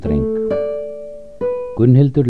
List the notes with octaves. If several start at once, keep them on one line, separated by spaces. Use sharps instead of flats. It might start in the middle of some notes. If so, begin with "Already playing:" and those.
A3
D5
B4